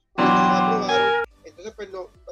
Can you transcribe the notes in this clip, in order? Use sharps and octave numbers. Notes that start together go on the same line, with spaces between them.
B2 E3 F#3 D4 G4 C6
A#4 G#5